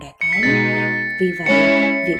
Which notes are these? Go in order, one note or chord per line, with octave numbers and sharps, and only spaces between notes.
C#7
B6
B2 G#3 D#4 A6
G#3 C#4 E4 C#7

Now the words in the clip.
đã thấy. Vì vậy, việc